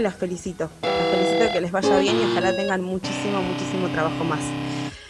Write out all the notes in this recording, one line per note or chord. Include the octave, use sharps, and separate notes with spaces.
E3 G3 E5 F5
C#4 G#4 C5 D5
A#2 E4 A#4
C#5
C3 D4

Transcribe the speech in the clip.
las felicito. Las felicito que les vaya bien y ojalá tengan muchísimo, muchísimo trabajo más.